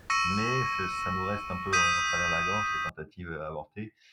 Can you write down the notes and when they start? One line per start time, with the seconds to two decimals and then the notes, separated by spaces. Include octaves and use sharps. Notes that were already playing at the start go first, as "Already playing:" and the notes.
0.10 C#6 E6 A#6 C#7 D#7
1.73 D#6 G6 B6 D#7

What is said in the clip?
mais ça nous reste un peu en, travers la gorge ces tentatives avortées.